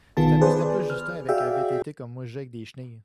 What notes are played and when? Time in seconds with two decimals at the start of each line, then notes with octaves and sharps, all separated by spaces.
0.17 B1 D#3 B3 F4 G#4 A5
0.41 G#4 B4 C5 D5
0.90 F6
1.28 F#4 G#4 D5 E5 F5 G5